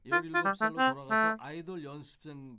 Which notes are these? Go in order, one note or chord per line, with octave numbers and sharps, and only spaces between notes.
F4
F4
G3
A3
C4
A3